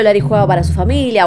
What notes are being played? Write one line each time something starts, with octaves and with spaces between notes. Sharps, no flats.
B2 D3
E3
B2 D3
E2
E2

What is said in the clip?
¿Lari juega para su familia?